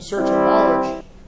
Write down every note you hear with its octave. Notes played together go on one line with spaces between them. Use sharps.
G3 C4 E4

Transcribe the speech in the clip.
search of knowledge